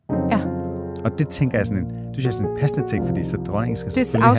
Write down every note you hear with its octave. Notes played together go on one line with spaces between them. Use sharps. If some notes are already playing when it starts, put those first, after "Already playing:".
F2 C#3 F#3 C4 D#4
F4
A#1 A#2 F3 A#3
F#4
G#4
G#4
F#4
C2 C3 F3 F4
D#4
F4
C5
A#4
G#4
A#4